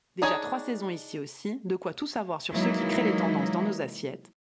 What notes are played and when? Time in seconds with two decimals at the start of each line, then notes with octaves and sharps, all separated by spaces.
0.22 D4 D#4 G#4 C#5
2.50 E3 F#3 G#3 A#3 D#4 E4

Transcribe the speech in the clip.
Déjà trois saisons ici aussi, de quoi tout savoir sur ceux qui créent les tendances dans nos assiettes.